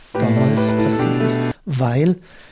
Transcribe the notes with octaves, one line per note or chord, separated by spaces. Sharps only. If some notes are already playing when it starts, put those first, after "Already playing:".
A2 G4 B4
A4 D5
G4 B4
B4
E4 A4
A4
B2 D4 G4
A3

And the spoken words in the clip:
damals passiert ist, weil